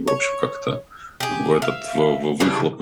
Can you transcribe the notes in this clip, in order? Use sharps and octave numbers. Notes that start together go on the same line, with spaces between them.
C#5
G4 G#4
E5 F5
C#3 E3 G3 D4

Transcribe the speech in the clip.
в общем, как-то этот в, в выхлоп